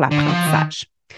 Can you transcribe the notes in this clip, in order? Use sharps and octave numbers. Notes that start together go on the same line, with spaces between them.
D3
F3
D#3